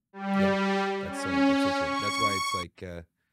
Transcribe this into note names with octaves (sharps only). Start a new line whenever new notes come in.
G3
C#4
C#6